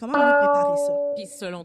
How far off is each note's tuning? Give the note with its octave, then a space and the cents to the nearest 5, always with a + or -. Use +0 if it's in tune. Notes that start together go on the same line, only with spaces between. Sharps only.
D4 -40